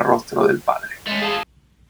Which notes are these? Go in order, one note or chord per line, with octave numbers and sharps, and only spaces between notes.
G#3 A3 C#4
F4 G#4 A4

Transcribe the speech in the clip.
rostro del Padre